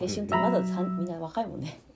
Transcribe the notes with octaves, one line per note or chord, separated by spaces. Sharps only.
F#3 E5 A#5 B5 E6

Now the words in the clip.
青春ってまださんみんな若いもんね